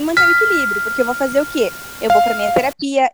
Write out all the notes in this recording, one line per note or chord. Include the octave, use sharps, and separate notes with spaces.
F6 B6
F5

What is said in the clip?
manter o equilíbrio, porque eu vou fazer o quê? Eu vou para minha terapia,